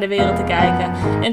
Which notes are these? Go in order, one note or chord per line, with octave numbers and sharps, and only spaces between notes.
F1 F2 F3 G#3 B3 F5
F#2 F3 B3 F#5
G#1 D#3 G#3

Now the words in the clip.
de wereld te kijken en